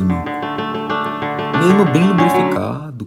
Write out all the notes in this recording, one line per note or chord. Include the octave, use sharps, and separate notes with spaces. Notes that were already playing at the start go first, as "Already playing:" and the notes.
Already playing: A3 D4
D3
D3
A3
A3
A3
A3 D4
A3
D3
A3
A3 D4
D3
D3
A3
D3 C#4
F#3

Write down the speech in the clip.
no meu cu. Mesmo bem lubrificado,